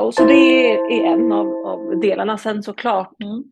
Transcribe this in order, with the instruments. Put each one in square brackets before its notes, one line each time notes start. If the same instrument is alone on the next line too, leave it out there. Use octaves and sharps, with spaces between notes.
[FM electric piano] E4 C5 A5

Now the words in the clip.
Och så det är en av, av delarna. Sen såklart Mm.